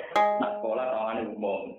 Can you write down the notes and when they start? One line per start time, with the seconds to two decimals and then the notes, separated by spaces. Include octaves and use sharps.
0.16 G#3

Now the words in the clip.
Nak sekolah tawangan umum.